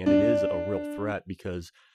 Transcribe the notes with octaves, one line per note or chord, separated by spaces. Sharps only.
D4